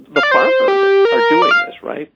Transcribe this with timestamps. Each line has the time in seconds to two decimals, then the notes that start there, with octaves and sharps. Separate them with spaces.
0.16 F5
0.23 D5
0.31 C5
0.68 G4
1.05 A#4
1.42 D5
1.51 F5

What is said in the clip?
The farmers are doing this, right?